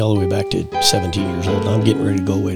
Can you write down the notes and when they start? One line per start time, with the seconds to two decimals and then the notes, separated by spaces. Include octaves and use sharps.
0.15 G4
0.72 G#4 B4 G5
1.17 C3 E4 F4
1.47 A3 G#4 A#4 B4 F#5
1.81 C#4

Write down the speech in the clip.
all the way back to 17 years old. And I'm getting ready to go away